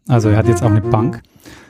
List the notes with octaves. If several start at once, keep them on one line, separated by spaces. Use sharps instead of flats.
F4
F#2 D#4
F4
D#4
A#2 F4
F4